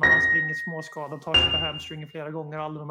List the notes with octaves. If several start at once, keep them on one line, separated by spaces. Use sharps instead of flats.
A#6
F7